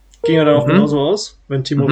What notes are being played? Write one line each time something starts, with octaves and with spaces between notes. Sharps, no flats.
A#4
A#4
D5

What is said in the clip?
Ging ja dann auch mhm. genauso aus, wenn Timo mhm.